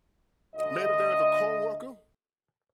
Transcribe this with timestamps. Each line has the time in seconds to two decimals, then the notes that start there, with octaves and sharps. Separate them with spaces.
0.55 D2 D#5